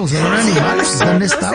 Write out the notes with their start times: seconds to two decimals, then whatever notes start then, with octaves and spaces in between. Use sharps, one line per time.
0.20 D#3 F#3 A#3
0.61 F#3 C#4 F#4 A#4
1.00 D#3 G#3 D#4 F#4